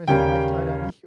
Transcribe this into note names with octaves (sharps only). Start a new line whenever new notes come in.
D#2 C#3 G3 A#3 C#4 G5